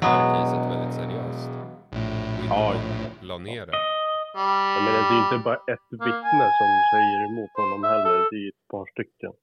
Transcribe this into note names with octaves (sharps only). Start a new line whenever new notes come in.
B2 E3 F#3 G#3 B3
A#1 A2
D#5
G3
A#3
G#5
C5
E5
A4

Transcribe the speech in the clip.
här caset väldigt seriöst. Eh, och inte Ja, bara ja, la ner det. Jag menar, det är inte bara ett vittne som säger emot honom heller. Det är ett par stycken.